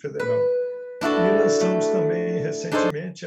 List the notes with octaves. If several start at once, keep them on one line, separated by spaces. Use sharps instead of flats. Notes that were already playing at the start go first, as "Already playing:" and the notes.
B4
D4 E4 F#4 A4
A3
D4 D#4 G#4 A4 C5 C#5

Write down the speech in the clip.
Federal. E lançamos também recentemente